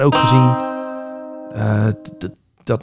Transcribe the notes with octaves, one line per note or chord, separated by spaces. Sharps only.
C4 D#4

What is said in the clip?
ook gezien, eh, dat